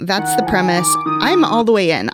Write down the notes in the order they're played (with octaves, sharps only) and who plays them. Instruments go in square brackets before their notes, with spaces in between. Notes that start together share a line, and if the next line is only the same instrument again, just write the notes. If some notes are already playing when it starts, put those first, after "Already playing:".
[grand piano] D#3 [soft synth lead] F#5
[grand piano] F3
[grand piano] D#3 [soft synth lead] G#5
[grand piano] D#3 [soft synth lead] D6
[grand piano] D#3 [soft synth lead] D#6